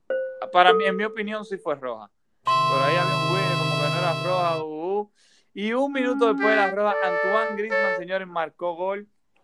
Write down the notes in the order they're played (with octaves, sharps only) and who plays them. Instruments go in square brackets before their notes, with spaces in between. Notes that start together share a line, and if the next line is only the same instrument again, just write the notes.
[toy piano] C5
A4
[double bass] C3 D#3 [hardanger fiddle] E5 [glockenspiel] C6
[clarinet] C#4
[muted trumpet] G4
[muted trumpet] A4 [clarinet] D5
[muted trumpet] A4 [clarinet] C#5